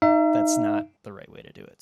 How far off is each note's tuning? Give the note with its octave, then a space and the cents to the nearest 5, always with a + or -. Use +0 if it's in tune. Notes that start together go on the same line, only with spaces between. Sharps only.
D#4 +0 E5 +40